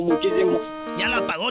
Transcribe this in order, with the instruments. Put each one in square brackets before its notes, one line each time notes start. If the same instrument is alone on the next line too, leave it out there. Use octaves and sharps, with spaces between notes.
[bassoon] A#3 [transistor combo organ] D#4
[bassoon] A3
[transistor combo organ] D#4
A#3
[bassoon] G3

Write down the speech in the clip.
muchísimo. Ya lo apagó,